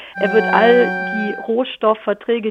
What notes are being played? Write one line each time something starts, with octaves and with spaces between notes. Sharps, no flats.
F#3 G5